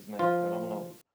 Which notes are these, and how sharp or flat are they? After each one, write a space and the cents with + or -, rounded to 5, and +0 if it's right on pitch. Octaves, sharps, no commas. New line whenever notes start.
F3 +0 F4 +0